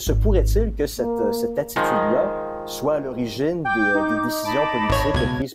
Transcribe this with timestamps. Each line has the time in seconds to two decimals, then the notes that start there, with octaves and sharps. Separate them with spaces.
0.07 G#1
0.97 A#3
1.76 D#3 F3 G#3 D#4
3.65 G5 D6 G6
3.94 D#4
4.45 D#4 A5 B5 D6
4.89 G#1 C#5
5.14 C#2 B2 G#6